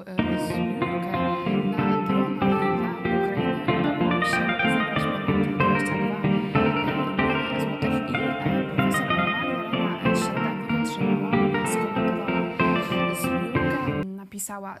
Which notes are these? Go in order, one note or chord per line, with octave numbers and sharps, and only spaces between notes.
F3 A#3 D#4
F3 A#3
F3 C4 F4
F3 C4 F4
D3 G3 A#3
D3 G3 A#3 A4
D3 G3 C4
D3 G3 C4 G4
A4
G4
F3 A#3
F3 A#3 G4
D3 F3 A3 C4
D3 F3 A3 C4 F4
D4
F3 A#3
D5
D#5
F3 A#3 G5
F5
G5
D#3 A3 C4 F5
D#5
D#3 A3 C4 D5
D3 G3 A#3
D3 G3 A#3 C5
A#4
D#3 G3 A#3
D#3 G3 A#3
D3 A3 C4 A4
A#4
A#4
D3 A3 C4 D#4
D3 A3 C4 G4
C5
A#4
D3 A3 C4
D3 A3 C4
D3 A3 C4 F5
D#3 G3 C4
D#3 G3 C4 F5
D#5
F3 C4 D#5
F5
D#5
F3 C4
F3 A3 C4 D5
F3 A3 C4 C5
A4
D#3 A#3 A#4
D#3 A#3 A#4
D3 G3 A#3
D3 G3 A#3 G4
A#4
F3 A3 C4 A4
F3 A3 C4
F3 A3 C4 A#4
F3 A3 C4 C5
D5
F3 C4 D5
F3 C4
D3 F3 C4 C5
D3